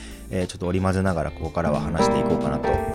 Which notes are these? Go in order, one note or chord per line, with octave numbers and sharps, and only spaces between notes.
D#3 A3
B2 G3 G#3 A#3 B3 E4
A3 A#3 G4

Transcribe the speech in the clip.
えー、ちょっと織り交ぜながらここからは話していこうかなと